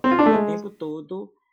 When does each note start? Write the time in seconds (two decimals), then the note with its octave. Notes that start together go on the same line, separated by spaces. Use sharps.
0.04 C4
0.11 F4
0.19 D4
0.26 A3
0.33 G#3